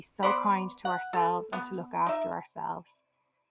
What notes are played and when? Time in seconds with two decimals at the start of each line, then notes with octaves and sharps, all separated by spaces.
0.23 B3 C5 D5 B5
0.85 F#5
1.13 A4
1.53 B3
2.06 D#4 E5